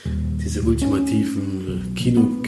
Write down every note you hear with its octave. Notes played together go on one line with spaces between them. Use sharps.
D#1
D2
C#4
B1
A#1
B3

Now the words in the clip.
diese ultimativen Kino,